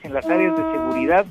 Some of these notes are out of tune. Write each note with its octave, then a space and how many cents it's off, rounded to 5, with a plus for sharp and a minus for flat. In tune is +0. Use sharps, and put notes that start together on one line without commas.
E4 -45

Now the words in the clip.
en las áreas de seguridad.